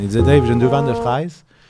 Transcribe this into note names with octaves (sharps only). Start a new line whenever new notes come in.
F2 G#4
A#3